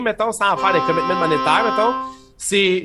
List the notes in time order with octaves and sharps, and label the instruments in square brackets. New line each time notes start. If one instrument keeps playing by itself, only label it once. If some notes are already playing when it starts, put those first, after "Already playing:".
[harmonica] C4 G4 C6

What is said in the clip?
mettons, sans faire des commitments monétaires, mettons. C'est,